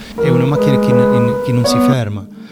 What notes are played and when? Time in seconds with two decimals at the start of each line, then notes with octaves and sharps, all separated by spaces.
0.18 E3 A#4
0.55 G#3 B4
0.91 B4
1.64 B3 C#5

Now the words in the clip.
È una macchina che, in, che non si ferma,